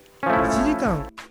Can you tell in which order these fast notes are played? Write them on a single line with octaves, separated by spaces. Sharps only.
C#4 F3 A3 E4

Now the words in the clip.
1時間